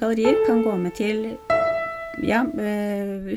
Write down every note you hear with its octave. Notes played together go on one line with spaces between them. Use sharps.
A4
E5